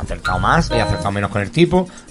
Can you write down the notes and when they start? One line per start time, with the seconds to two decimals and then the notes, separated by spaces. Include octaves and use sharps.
0.25 G1 A#2 D3 D#6 F6 F#6
0.71 F2 D#3 D#4 C5 D#5 G#5